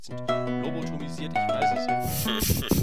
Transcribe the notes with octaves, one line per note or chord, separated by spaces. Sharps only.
B2
B2 E5
B3
C#2
E2
E2
E2
G#2 F#5
G#2 E5
F#5
B3 E5
B2 F#5
C#2
A3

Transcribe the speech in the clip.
sind lobotomisiert, ich weiß es nicht.